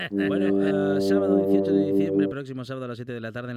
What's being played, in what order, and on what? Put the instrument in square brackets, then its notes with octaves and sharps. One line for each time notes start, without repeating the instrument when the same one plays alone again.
[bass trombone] G2